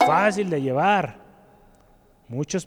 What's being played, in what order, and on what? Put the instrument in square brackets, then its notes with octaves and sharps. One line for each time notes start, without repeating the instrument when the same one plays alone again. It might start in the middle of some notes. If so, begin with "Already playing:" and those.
[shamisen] E3 C4 F#5